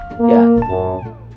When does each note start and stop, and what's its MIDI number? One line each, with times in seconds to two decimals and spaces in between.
0.20 0.57 58
0.69 0.93 42